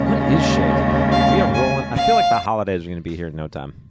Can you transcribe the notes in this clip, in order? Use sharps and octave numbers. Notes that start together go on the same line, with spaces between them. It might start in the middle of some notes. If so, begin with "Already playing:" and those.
Already playing: D#2 C#3 G#3 C#4
F5
G#5
F5